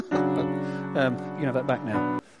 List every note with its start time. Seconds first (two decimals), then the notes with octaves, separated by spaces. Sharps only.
0.11 C#3 F#3 D4 F#4
1.93 B2 F#3 B3 D4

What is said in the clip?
Look, um, you can have that back now.